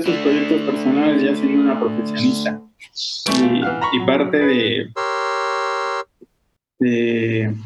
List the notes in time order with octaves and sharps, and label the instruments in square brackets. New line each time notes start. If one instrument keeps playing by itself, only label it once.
[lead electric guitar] A3 D4
[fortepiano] E3 G3 A3 [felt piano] C#6 D7
[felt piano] F4
[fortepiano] E3 F5 F#6 [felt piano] F#5 F6
[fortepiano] A#5 B5 C#6
[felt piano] F#3
G#4 B4
[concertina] G4 A#4 C#5 C6 E6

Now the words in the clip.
sus proyectos personales, ya siendo una profesionista. Y, parte de, de,